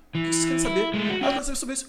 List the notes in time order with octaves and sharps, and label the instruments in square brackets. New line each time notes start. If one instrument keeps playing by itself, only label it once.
[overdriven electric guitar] E3
E4
G#3 A3
F#4
C#4 G5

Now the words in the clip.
O que vocês querem saber? Ah, eu quero saber sobre isso.